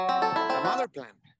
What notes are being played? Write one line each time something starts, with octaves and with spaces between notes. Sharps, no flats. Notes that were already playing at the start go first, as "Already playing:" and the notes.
Already playing: F#3
C4
A4
E4
C4
F#4